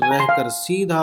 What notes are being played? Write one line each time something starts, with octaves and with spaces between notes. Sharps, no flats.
G#5
A#5
C6
F5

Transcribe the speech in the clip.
رہ کر سیدھا